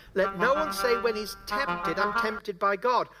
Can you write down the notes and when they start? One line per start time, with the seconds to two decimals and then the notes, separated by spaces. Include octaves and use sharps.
0.23 G3
0.39 F3
0.55 G3
0.66 G3
0.77 G3
1.51 G#3
1.67 F3
1.83 G3
1.99 G#3
2.15 A#3